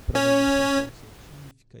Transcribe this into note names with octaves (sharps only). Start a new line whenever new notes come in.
C#4 C#5